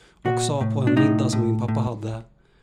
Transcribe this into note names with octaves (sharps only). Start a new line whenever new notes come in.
A#2 F#4
A2
D4
A2 D#4
A2
A2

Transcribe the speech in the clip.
och sa på en middag som min pappa hade